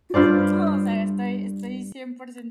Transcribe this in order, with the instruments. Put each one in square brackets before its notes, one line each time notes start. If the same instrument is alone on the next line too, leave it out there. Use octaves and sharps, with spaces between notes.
[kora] G2 F4 C5 D5